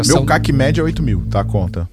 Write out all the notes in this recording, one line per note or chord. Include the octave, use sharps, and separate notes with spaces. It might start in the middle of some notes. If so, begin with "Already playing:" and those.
Already playing: D4
A1
A2
A1
A2
A1
A2
A1
A2
A1
A2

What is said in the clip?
ó, Meu são- CAC médio é 8 mil, tá? A conta.